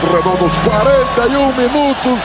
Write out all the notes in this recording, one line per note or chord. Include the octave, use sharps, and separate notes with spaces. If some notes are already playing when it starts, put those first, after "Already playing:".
Already playing: D3 F3 C#5
A#3
G#3 C#5
D#3
A3
C5
A3 C#5
C4 D5
C4
C#4
A3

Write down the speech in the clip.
redondos 41 minutos